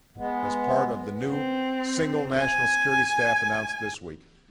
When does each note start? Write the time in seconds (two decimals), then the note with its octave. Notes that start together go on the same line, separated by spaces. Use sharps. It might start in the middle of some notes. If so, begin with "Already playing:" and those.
0.18 G#3 B3
1.31 C4
2.39 G#5